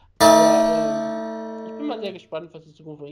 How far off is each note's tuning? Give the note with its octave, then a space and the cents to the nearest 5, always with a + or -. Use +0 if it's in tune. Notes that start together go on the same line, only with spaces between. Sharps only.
A3 +20 D#4 +45 D5 +0